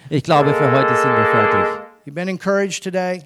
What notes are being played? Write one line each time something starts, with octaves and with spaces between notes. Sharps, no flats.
G#3 A#3 A4